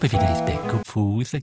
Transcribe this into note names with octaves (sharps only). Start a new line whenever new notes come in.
E3 A#3 G5
D3 E3
G#3 B3